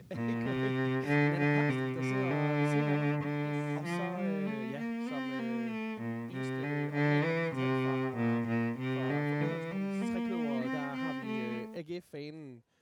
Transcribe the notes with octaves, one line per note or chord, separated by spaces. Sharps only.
A#2
C3
D3
D3
C3
C3
D3
D3
F3
G3
A3
A#3
C4
A#3
A3
A#2
C3
D3
D3
E3
C3
A#2
A#2
C3
D3
E3
G3
A#3
C4
C4
A3